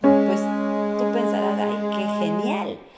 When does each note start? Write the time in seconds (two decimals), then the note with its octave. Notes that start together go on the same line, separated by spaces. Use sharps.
0.04 G#3 C#4